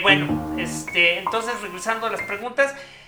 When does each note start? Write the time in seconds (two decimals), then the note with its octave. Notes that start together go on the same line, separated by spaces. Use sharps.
0.08 D3
0.29 D#2
0.88 C#7
1.27 C6
2.19 C7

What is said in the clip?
bueno, este, entonces regresando a las preguntas,